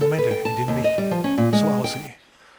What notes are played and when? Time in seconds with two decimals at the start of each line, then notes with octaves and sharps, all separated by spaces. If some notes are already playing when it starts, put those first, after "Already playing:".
0.01 A4
0.18 B4
0.31 G5
0.45 A5
0.68 D#2
0.84 D#5
0.98 G3
1.11 F3
1.24 C#4
1.38 A#2
1.53 G#3
1.84 G5